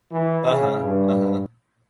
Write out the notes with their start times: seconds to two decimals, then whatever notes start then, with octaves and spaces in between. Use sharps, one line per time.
0.11 E3
0.50 C#3
0.81 G2